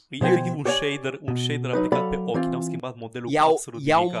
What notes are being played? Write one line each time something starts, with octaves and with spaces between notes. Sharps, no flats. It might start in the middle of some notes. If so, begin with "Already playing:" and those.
B2 F3 C5 G5 G#5
G4 C#5 D5 F#5 G#5
B2
F#3 D#4 B4
F#3 A4 D5 F5 F#5 B5
E3 C4 F4